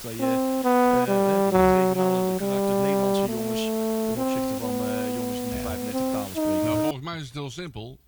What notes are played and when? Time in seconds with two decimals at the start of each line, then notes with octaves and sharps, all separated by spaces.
0.20 C4
0.64 B3
1.08 G3
1.52 F#3
1.96 F#3
2.40 G3
3.29 A3
4.17 C4
4.61 B3
5.93 C4
6.36 D#4